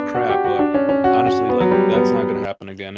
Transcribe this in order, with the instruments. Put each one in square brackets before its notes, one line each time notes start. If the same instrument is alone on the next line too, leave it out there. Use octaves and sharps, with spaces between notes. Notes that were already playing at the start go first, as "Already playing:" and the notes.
Already playing: [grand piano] B3 D4
F#4
G4
F#4
D4
C#4
C#4
F#4
F#4
B3
F#3
G3
B3